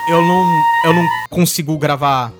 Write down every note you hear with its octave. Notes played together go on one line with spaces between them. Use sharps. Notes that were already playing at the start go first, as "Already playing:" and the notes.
Already playing: A#5
A#5
B5
A5
A#5
B5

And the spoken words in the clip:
Eu não, eu não consigo gravar.